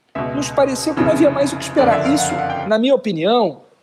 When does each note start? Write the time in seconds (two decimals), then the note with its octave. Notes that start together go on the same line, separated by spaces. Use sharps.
0.15 C#2 B2 E5
0.97 F1 F2 C#3 E3
1.77 F#1 F2 D3 D5
1.92 E5
2.05 F5
2.18 F#5
2.29 F5
2.39 F#5
2.50 G5